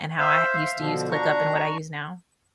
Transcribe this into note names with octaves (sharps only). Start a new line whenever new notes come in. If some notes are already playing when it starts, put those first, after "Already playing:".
C5 E5 F5 E6
B2 D3 F3
D4 A#5 C#6